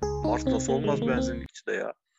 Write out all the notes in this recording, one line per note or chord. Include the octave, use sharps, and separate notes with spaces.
C#2 G#4
C#2 D#4
C3 C4
C3 A#3
G#3
D#3
A#3
C#2 C4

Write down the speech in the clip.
Mars nasıl olmaz benzinlikçide ya?